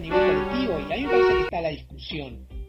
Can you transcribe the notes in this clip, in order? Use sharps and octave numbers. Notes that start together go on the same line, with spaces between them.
G3 C#4 D4 F#4
F#4 A#4